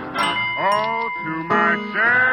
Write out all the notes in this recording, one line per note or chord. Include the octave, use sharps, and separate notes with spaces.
B5 C#6 F#7
C7
B5
G#3 A#3 D#6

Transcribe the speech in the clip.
all to myself